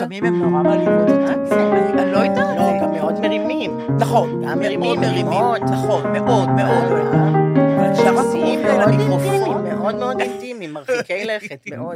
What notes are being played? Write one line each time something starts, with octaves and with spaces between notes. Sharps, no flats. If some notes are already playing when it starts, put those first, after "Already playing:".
F3
F3
D#4
G#3
C#4
C#4
G#3
G4
C#4
G3
G3
G3
D#4
G#3
D#4
D#4
A#3
C#3
A#3
F3
C#4
F3
C3
G#3
G4
C3
G#4
G#3
C3
C3
A#3
G#4
D#3
G4
C#4
G3
A#3
A#3
D#4
G#3
C#3
C#4
G4
G#3
G#3
G#3
G4